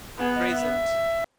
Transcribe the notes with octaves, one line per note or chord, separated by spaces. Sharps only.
B3 G#4
D#5
E5